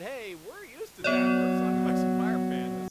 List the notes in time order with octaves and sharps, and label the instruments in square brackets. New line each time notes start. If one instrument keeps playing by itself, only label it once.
[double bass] F#3 [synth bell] B3 C#5 D5